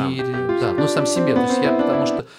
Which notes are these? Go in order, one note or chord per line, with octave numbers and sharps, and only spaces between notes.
G4
G4
F4
D4
D4
C4
B3
C4
E4
D4
E4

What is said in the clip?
мире. Сам, да, сам. ну сам себе. То есть я потому что,